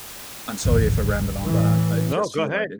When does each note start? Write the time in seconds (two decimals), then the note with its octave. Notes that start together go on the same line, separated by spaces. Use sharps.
0.65 D1 G#1 F2
1.44 A2 E3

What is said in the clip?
I'm sorry if I ramble on, but I, I no, go ahead.